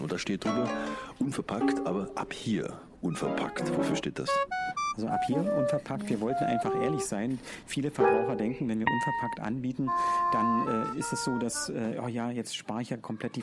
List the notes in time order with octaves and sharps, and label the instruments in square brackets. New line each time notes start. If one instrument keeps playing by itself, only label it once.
[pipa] C3 E5 C#6 [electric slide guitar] A3 D4
[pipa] F4 G4 C#5
C5
[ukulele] C#4 G4 G#4
[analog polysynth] D#6
G3 A#3 C#4 E4 D#5 F5
G#4
D#3 F3 F#3 B3 F4 C#5
D#3 G3 C#4 D#4 E4 A4
[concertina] C#5
F#5
D6
[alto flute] F#5
C#4
D5
G#3
F5
G4
[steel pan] G4 A#4 B4 G#5
[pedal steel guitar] A#5
[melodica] F4
A4
A#4
D4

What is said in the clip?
Und da steht drüber, unverpackt, aber ab hier unverpackt. Wofür steht das? Also ab hier unverpackt. Wir wollten einfach ehrlich sein. Viele Verbraucher denken, wenn wir unverpackt anbieten, dann äh, ist es so, dass, äh, oh ja, jetzt spare ich ja komplett die